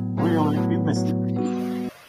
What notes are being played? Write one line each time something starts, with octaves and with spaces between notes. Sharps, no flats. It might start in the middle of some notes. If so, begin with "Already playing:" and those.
Already playing: A2 F#3 B3
A2 F#3 B3
A2 F#3 B3
A2 F#3 B3
G3 B3 F#4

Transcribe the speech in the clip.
Вывел ликвидность,